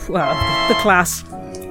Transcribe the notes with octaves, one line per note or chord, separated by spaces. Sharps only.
A#3 C#4 E4 A4 E5 C6